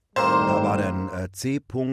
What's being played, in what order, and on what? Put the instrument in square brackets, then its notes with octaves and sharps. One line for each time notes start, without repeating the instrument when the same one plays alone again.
[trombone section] A2 D#3 G3 [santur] A#3 C4 B4 [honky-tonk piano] C5